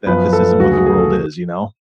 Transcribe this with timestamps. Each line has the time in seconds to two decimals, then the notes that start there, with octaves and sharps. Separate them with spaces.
0.06 F#2 F3 B3 B4
0.33 A4
0.59 D2 C#3 F#3 A3 F#4
0.72 G#4
0.86 G#4
0.98 A4